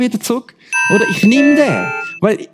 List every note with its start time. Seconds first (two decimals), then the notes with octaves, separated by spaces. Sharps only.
0.73 A#5 B5 G6 E7
1.33 C#4 E4 D5
1.66 G#4 A4 G5 F6